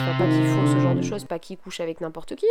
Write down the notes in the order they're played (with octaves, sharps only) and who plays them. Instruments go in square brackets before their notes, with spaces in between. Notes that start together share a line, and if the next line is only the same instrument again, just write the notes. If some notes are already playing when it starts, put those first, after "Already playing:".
Already playing: [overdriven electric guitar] C3
[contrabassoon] F3
D#3
D3
F2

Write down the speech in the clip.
Enfin, pas qui font ce genre de choses, pas qui couchent avec n'importe qui.